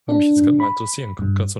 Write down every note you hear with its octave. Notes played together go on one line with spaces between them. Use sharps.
D4
B5
G2